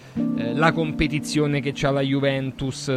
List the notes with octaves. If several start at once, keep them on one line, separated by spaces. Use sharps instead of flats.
E3 A#3 C4 D4 D5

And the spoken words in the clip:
eh, la competizione che c'ha la Juventus?